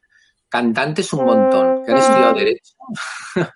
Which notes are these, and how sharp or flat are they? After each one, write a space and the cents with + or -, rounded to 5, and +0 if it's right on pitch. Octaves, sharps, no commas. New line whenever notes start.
C4 +0
C4 +25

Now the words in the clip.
cantantes un montón, que han estudiado Derecho.